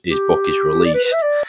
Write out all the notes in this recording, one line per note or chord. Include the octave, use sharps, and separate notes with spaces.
G4
D5
B4
B4
E5
D5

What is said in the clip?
his book is released.